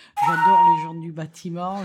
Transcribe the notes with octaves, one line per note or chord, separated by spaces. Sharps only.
G#5
A#5
E6
F#6
A#5